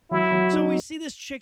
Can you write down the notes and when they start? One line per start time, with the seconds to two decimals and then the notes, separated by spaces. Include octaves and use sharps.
0.10 F#3 E4
0.32 F#3
0.53 D#4